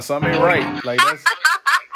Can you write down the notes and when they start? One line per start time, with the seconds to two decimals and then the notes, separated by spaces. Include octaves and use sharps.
0.22 E2 B2 D3 G#3 C4 D#4
0.55 C2 C3 F3 A#3 C#4